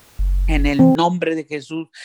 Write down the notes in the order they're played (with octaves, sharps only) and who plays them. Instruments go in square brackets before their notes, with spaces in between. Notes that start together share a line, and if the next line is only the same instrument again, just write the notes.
[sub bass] F#1
[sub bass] E3 [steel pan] C4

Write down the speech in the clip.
En el nombre de Jesús